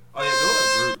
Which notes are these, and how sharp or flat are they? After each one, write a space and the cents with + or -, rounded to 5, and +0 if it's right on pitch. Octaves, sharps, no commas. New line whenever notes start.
C5 +15